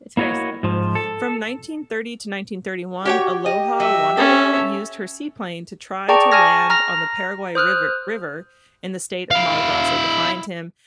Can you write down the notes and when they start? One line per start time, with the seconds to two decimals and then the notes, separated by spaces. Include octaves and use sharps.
0.17 A#3 E4 F#4 C#5 D#5
0.63 G#2 F3
0.95 A4
3.05 F#4 G4 C#5 G5
3.46 G4 D#5
3.80 F#3 D#5 E5
4.17 C#4 A4 E5
6.08 G#4 D5 G5 A5 A#5 C#6
6.32 G#5 A5 C#6 F6 G#6 A#6
6.70 A#5 F6 A#6
7.55 C5 D#6 F6 F#6
9.31 E4 F5